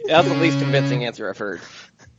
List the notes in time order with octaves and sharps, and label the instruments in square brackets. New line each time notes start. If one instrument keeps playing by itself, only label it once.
[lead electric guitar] C#3 C#4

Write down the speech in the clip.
That was the least convincing answer I've heard.